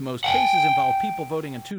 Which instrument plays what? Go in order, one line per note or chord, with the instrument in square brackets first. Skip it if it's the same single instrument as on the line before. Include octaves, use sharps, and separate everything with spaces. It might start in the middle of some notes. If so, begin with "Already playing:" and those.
[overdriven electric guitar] F#5 G5